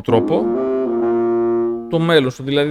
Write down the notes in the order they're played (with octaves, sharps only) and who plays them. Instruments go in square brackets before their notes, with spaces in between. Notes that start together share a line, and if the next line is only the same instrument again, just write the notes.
[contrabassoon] F2
G#2
A#2
C3
A#2
A#2